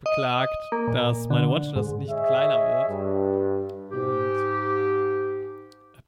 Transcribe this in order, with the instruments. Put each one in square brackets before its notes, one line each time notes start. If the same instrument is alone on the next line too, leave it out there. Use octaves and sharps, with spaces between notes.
[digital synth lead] D#5
A#3
A#2
D3
G#2
[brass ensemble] G#4 C#5 D#5 E5
G2
[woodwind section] G#2 G4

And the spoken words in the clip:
beklagt, dass meine Watchlist nicht kleiner wird. Und habe